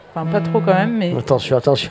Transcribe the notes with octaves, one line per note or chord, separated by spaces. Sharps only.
E3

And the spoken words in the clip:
Enfin, pas trop quand même, mais Attention, attention.